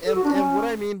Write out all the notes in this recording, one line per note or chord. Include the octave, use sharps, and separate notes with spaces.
A4
F#4
D4
C#4